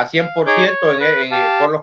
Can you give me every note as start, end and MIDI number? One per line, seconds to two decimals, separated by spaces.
0.19 0.39 77
0.47 0.64 63
0.47 0.64 68
0.47 0.64 73
0.47 0.64 86
0.47 0.64 91
0.67 0.97 73
1.01 1.22 71
1.32 1.64 67
1.32 1.64 77
1.32 1.64 81